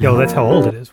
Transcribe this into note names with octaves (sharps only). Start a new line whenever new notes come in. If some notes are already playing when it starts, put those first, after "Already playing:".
F2 A#3
D4 G4 B4